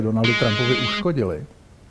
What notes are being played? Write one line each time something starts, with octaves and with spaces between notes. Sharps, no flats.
G#3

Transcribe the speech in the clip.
Donaldu Trumpovi uškodili,